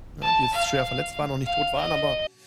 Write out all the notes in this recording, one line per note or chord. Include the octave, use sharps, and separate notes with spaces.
A5
F5
F5
D#5